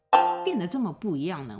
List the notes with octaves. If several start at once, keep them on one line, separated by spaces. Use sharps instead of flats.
F3 G5 A5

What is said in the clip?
变得这么不一样呢？